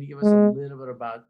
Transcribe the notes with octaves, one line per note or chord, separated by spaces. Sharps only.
G#3